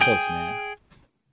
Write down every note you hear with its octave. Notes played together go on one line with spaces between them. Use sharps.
G#4 G5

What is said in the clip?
そうですね。